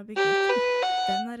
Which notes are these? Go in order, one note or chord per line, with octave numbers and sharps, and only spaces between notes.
G4
B4
F#5